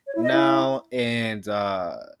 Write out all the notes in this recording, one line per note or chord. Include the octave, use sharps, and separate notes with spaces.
C#5
E4
D#5
E4